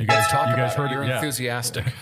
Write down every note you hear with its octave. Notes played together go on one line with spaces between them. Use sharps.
E5 G#5 E6 A6